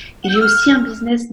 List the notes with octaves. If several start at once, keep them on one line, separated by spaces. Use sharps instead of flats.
F#5
G6
E6
F6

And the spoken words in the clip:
Et j'ai aussi un business